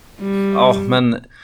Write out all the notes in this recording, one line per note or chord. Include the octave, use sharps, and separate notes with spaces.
G3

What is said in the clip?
Ja, men